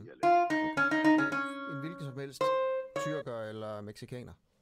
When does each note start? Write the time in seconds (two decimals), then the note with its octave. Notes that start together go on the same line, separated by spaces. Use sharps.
0.23 F4
0.50 D#4
0.77 C#4
0.91 D#4
1.04 D#4
1.18 C#4
1.32 C#4
2.41 C5
2.96 C#5